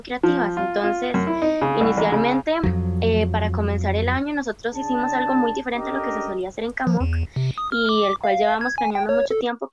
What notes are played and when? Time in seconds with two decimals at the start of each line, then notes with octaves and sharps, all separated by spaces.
0.23 F3
0.57 F4
0.83 F4
1.14 F#2
1.27 E4
1.42 D#4
1.62 C#3
1.81 C2
1.97 A1
2.12 C#3
2.63 F2 F3 F#3
4.71 C#3 D4 G#4 A5
5.75 C#4 D4 G4 A4 A#4 D#5
6.87 F3
7.00 E2
7.36 C3
7.58 D#6
7.72 F6
7.89 D6
8.24 F5
8.61 G#6
8.78 G#5
8.95 G5
9.09 C#5
9.31 A4